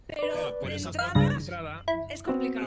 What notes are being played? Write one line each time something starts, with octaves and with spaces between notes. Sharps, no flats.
B4 D5
F#2
F5
C#2 G2 A#6
E4
B3 C4 F#4